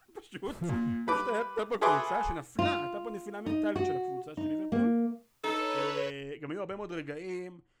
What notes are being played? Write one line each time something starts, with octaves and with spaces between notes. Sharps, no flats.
A#2
G3 B4 D6
G#4 A4 B4 E5 C6 D6
F4
D#4
F#4
D#4
A#3
D#4 A4 B4 C#5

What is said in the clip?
פשוט, פשוט הייתה פה קבוצה שנפלה, הייתה פה נפילה מנטלית של הקבוצה של ליברפול. אה, גם היו הרבה מאוד רגעים